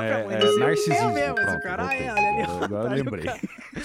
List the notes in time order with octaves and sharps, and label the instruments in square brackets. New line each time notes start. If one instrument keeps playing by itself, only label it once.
[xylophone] G#4
F5
G6
D#7
G#5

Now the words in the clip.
É, mãe, é o tem a narcisismo. ver, mas o Pronto, cara, voltei. é, olha ali, Agora eu tá o lembrei.